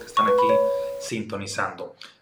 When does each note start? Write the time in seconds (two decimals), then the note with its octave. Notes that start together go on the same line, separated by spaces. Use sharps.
0.17 C#6
0.28 B4
0.38 B5
0.49 C#5